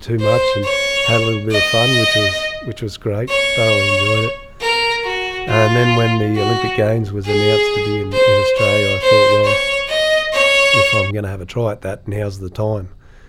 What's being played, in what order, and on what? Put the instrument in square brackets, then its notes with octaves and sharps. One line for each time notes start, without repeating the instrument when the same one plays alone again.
[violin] C5
C#5
D#5
C#5
A#4
F#4
F4
F#4
G#4
C5
C#5
C5
C#5
D#5
C#5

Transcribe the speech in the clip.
too much and had a little bit of fun, which was which was great. Thoroughly enjoyed it. And then when the Olympic Games was announced to be in, in Australia, I thought, well, if I'm going to have a try at that, now's the time.